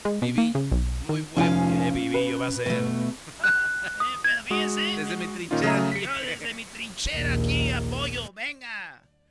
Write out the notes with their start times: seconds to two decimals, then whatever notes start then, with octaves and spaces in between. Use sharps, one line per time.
0.05 G#3
0.22 B2
0.38 A#3
0.55 C#3
0.72 B1
1.09 D#3
1.37 F1 F3 C#4 F5 G#5
2.14 B4
2.66 B2 A3
3.44 F#6
4.00 D#6
4.24 G#6
4.50 G#3 F#4 D#6
5.51 A#2 D#3 C#4 D#4 F4
5.64 C#3 F#3 A3 G#4 E5 A#5
5.92 B6 C#7
7.13 A#1 D#2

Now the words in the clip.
Vivillo. Muy buen punto. Qué vivillo va a ser. Eh, pero fíjense. Desde mi trinchera en Twitter. Yo desde mi trinchera aquí apoyo, venga.